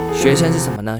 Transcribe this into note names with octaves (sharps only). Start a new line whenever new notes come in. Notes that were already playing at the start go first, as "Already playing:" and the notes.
Already playing: E2 A4
G#4
C3 F3
G#4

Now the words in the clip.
学生是什么呢？